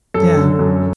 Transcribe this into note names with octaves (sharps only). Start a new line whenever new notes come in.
F#2 A4
D3 F#3
F#2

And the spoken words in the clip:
Ja.